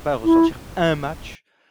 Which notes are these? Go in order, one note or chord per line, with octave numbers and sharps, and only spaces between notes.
E4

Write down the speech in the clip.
pas ressortir un match.